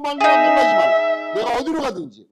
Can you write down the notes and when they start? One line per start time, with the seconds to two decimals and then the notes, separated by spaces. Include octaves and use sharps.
0.21 D#4 G#4 E5